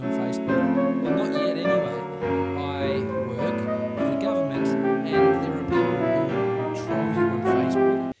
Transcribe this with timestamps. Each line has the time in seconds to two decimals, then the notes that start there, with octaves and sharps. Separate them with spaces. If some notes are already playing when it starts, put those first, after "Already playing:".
Already playing: F#3 A3 C#4 E4
0.47 C#3 F3 A3 C4 C5
0.76 C#5
1.05 E3 A3 C#4 F#4 D5
1.35 D5
1.64 D3 F#3 A#3 D5
1.92 A#4
2.21 F#2 C#3 F#3 A#3 C#4 A#4
2.80 A2 E3 G3 C#5
3.10 C5
3.38 A2 F#3 B3 D5
3.67 D#5
3.96 D#3 G#3 C#4 E4 D5
4.26 C#5
4.54 C3 E3 A3 C#4 E4
4.83 G4
5.12 F2 D3 F3 A#3 C#4 G4
5.70 A#2 F#3 B3 F4
6.00 E4
6.29 A#2 G3 A#3 D4 G4
6.58 D#4
6.87 G#2 E3 A3 E4
7.16 F4
7.45 F3 G#3 C4 E4 F#4
7.75 G4